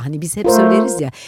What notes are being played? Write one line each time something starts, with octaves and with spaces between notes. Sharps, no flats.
A3 F4 A#4 C5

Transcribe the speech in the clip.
Hani biz hep söyleriz ya